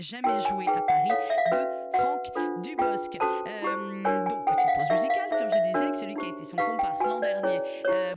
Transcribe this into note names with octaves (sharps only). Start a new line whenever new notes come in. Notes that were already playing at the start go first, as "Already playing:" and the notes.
D#4 F#4 A#4 C#5 G5
G#5
D#4 G#4 B4 G5
F#5
E4 A4 C#5 F5
E5
F5
E5
C#4 F#4 B4
F#4 B4 F#5
D4 F4 A4 C5
F4 G#4 B4 G5
C#4 F#4 A4 C5 A5
E4 G4 C5
D4 F#4 A#4 C#5 G#5
G#5
E4 A4 C5 G5
F#5
F5
F5
D#4 G4 A#4 E5
F5
D#4 G#4 C5 E5
E5
D4 F#4 A#4 C#5
D#4 G4 C5
D#4 G4 B4 F5
G5
F#4 B4 G#5
D5
C#4 E4 G#4 C#5
E4 G4 C5 C#5